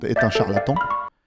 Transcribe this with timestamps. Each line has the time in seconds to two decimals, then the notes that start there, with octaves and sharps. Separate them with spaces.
0.16 D5 E5 G6 A6
0.35 A4
0.56 D5 F5
0.76 B5 F6
0.90 C#6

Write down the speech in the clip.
est un charlatan.